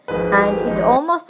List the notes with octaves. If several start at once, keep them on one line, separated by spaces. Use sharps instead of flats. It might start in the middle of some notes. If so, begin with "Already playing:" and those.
G#1 G#2 F3 G#3 B4
G4
G#1 G#2 F3 D#4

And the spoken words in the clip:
And it's almost